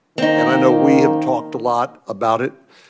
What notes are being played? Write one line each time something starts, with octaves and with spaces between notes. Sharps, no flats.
D#3 A#3 C4 D#4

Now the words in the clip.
And I know we have talked a lot about it,